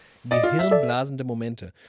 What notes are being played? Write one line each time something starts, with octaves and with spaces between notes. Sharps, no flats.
D5 D#5
F4
E5
A4 D5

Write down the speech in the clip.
gehirnblasende Momente.